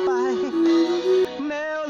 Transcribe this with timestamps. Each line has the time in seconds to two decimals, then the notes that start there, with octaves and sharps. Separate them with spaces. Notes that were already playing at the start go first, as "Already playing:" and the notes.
Already playing: F#4
0.51 E4
0.86 F4
1.03 F#4